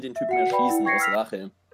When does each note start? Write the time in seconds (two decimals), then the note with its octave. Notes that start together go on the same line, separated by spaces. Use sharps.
0.16 E5
0.29 F#4 F#5 C#7
0.51 B4 D5 G5 B5
0.70 E4
0.85 G5 C#6 G#6 A#6 C7 C#7
1.00 E6 F6 B6 F7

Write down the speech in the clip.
den Typen erschießen aus Rache.